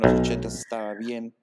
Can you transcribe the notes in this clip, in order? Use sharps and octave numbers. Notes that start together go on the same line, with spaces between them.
B1